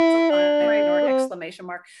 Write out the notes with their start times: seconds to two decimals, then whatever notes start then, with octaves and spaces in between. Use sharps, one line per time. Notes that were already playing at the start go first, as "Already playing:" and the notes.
Already playing: E4
0.30 D4
1.08 C4